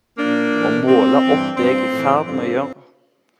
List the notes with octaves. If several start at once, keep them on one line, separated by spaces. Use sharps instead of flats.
A#2 F3 A#3 D4
A2 E3
A#2 F3 C4
G2 E3
G2 F3 C4
A2
E3
G2 D3 F3 C4